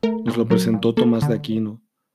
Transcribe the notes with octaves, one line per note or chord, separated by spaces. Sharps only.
A3 A#4
A#2
F#3 A#4
A#2
A#3 A4
D3